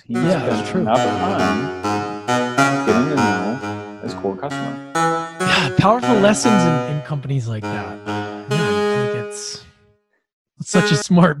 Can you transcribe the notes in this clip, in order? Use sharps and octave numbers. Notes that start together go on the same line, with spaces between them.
F#3
E3
C#3
B2
G#2
B2
G#2
F#2
G#2
F#2
G#2
B2
C#3
F#2
G#2
G#2
F#2
C#3
E3
F#3
B2
C#3
B2
G#2
G#2
G#3
G#3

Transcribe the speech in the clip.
he Yeah, spent enough time getting to know his core customer. Yeah, powerful lessons in, in companies like that. Yeah, like it's it's such a smart